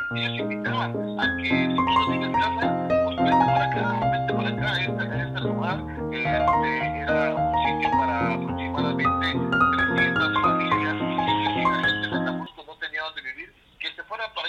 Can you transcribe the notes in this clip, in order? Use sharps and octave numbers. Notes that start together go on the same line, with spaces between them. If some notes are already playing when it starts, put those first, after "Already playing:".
Already playing: F6
A#2
G#3 D#4
A#2
G#3 D#4
F2 G#6
C3 F3 C4 D#4
F2 C6
A#5
C6
C3 F3 C4 D#4
F2 A#5
C3 F3 C4 D#4 F5
F2 D#5
C3 F3 C4 D#4 F5
A#5
G#5
C2 F5
G#5
A#2 G#3
C2 F5
A#2 G#3
C2
A#2 G#3
C2
A#2 G#3
D#2
D#3 A#3
D#2 F5
D#5
F5
C6
D#3 A#3 A#5
D#2 F5
D#3 A#3 D#5
D#2 F5
A#5
D#3 A#3 G#5
G#5
F2 A#5
C3 F3 A#3
F2
C3 F3 A#3
F2 D#6
C3 F3 A#3
F6
F2 D#6
G#6
C3 F3 A#3
G#6
G#2 F6
C6
F3 C4 D#4 D#6
G#2 C6
F3 C4 D#4
G#5
G#2 A#5
G#5
F3 C4 D#4
C6
G#2 G#6
F3 C4 D#4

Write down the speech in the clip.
Ellos invitaban a que si tú no tienes casa, pues vete para acá, vete para acá, este, este lugar este era un sitio para aproximadamente 300 familias y que si la gente de Acapulco no tenía donde vivir, que se fuera para